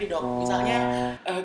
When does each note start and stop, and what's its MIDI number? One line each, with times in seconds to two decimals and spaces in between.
0.21 1.11 47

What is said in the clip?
nih dok. Misalnya eh,